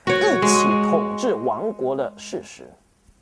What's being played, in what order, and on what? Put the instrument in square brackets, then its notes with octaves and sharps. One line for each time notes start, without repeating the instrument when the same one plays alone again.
[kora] F#4 C#5
G#3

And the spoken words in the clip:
一起统治王国的事实。